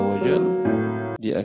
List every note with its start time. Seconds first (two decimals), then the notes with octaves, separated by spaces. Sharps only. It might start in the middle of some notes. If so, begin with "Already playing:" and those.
Already playing: A#3
0.21 F#3
0.65 A2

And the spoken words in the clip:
wa dia